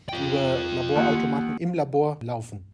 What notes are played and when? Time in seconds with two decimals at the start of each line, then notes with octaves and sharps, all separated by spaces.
0.09 F4 G5
0.96 D#2 F#5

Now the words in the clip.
über Laborautomaten im Labor laufen.